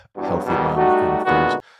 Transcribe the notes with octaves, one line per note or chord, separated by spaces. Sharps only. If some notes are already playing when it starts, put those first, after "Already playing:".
E2 G2 F#3
G#2 B2 D#3 G3
G3 A3 D#4 F#4
A#2 D3 G#3 B3 D#4 F#4